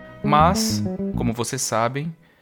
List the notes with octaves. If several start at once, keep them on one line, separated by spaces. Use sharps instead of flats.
G#3
E2
A3
G#2
F#3
G3
A#1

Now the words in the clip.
Mas, como vocês sabem,